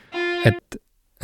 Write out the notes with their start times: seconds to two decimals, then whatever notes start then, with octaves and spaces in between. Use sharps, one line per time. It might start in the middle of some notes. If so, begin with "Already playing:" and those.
0.13 F4